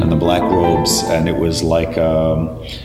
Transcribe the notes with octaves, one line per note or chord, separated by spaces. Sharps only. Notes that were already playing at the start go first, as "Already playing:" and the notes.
Already playing: F3 E4
C4
E4
A3 B5
F3 A5
G5
F3 A5
A3
G5
B3 A5
D4
D4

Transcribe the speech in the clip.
and the black robes, and it was like, um,